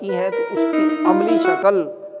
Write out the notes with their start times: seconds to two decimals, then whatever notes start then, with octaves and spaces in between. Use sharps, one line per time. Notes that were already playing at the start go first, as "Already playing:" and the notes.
0.09 B4
0.32 A#4
0.56 E4
0.73 D#4
0.89 D#4
1.05 F4
1.28 E4
1.45 F#4